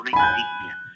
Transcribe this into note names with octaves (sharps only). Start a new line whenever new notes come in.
G#5 B5 F#6 G6